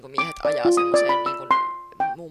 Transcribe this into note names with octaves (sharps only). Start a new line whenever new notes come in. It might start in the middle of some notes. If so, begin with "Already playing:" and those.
D6
D5
F4
D#6
D5
B5
E6
C6
G5